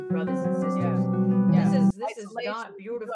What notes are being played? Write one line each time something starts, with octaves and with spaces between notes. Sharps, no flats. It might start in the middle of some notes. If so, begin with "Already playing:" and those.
Already playing: F#4
F#3
C4
F#3
D4
B2
G3
F#4
B3
E3
G3